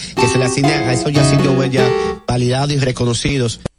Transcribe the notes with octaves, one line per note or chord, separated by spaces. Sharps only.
C4 F#4 G4 A5
E4 F4 G#4 C5 F5 F#5
E2 C#3 D#4 F#4 E5
F#3 B3 C#4 F#4 G#4
G#3 F#4 G4 A4 A#4